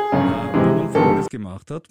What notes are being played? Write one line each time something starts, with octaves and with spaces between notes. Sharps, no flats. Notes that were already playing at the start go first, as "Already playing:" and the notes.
Already playing: G#4
G1 F#2 C#3
F2 C3 E3 G#3
A#1 G#2 D#3 G3 B3 A4